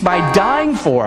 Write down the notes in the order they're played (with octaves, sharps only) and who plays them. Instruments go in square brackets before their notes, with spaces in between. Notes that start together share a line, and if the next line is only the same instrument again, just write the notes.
[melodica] D#4 F#4 G#4 G5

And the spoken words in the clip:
by dying for